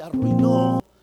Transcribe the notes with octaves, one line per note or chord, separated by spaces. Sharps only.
C4
A#2
F3
C4